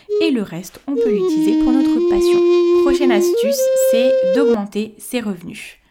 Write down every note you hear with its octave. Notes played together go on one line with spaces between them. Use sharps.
G#4
A#4
G#4
F#4
D#4
F4
F4
A#4
C#5
C5
A#4